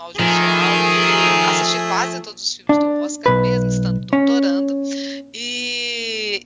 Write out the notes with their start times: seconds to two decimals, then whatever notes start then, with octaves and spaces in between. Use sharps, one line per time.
0.19 D#3 F3 A3 G#4 G#5
2.69 D4
3.26 B1 B4
4.13 C#4